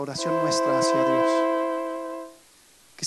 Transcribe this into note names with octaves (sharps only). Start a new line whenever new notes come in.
E4 C5